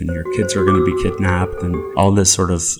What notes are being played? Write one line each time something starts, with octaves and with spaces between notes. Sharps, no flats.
C5
F#4
C5
F#4
D6
F#4 E6
F#4
A4
C5
A4
A4
G4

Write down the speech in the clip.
and your kids are going to be kidnapped and all this sort of